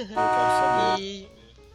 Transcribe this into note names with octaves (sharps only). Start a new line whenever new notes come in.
D#4 F#4